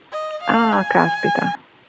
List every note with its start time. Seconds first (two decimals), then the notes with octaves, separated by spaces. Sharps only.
0.13 D#5
0.43 F5
0.73 G#5